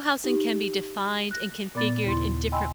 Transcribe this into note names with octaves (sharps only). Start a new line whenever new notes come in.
D#4 G4
F#6 A#6
A#2 B3 D5 B5 D6 A6
D#2 C#3 E4 C6
D#5 G5 G#5 B5 C6 E6